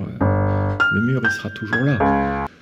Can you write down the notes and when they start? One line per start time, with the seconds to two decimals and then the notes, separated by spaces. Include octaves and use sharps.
0.21 G1
0.80 F6
1.25 G6
1.73 G#6
2.00 C#2